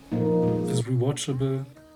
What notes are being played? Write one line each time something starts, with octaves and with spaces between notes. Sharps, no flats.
A#2 F3 A#3 D#4
A#2 G#3